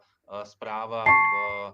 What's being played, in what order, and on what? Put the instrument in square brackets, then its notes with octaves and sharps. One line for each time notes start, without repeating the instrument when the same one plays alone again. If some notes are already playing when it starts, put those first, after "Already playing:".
[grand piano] A5 C#6 [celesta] C7